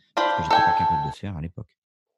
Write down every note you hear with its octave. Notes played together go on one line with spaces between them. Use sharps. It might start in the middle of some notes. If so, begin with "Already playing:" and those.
D4 F4 C5 B5
A4 G5 G#5